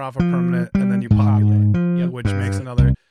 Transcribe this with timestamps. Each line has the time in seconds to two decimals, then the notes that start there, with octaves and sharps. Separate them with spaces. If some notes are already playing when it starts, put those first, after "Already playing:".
0.20 F3
0.75 G3
1.11 G#2
1.74 F3
2.25 G2
2.78 C2